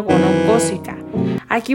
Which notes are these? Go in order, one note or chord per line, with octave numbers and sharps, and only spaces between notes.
F#2 D#3 E3 F#3 C4
C3 F#3 A3